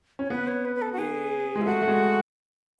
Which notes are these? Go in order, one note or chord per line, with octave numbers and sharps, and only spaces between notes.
C#4 C#5
B3 B4
C#5
B4
B4
A4
F#4
G#4
G#3
E4
A3 F#4
A3
G#3